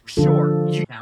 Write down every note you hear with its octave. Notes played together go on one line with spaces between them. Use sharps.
D3 F3 D4 F4 A4